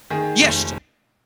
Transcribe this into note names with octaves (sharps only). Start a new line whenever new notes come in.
D#3 G#4
F1